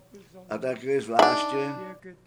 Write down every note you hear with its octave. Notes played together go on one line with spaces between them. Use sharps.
D4 D#4 G#4 E5 B5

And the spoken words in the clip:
A také zvláště